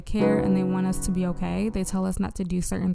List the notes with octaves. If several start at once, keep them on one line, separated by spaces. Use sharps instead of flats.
C#3 F#3 D#4 B4